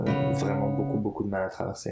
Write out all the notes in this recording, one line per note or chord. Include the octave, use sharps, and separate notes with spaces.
C#3 B3 C#5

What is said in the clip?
vraiment beaucoup beaucoup de mal à traverser.